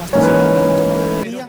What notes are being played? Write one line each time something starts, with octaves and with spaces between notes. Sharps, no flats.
G#2 E3 A#3 C#4 C#5
B4
C#5